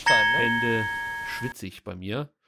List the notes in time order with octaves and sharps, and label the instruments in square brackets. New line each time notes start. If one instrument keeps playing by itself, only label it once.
[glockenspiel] A#5 G#6 A#6 C#7 G7